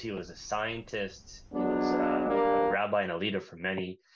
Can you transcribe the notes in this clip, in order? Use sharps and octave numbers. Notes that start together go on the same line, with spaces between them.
F#3 G#3 B3 D4
G3 A#3 D4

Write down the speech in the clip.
He was a scientist. He was a, a rabbi and a leader for many.